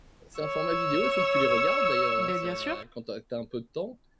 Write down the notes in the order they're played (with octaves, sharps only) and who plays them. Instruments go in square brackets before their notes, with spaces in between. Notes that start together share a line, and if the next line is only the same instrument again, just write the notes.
[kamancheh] C#5 E6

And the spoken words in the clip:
c'est un format vidéo, il faut que tu les regardes d'ailleurs. Ben, bien sûr. euh, Quand tu as, un peu de temps.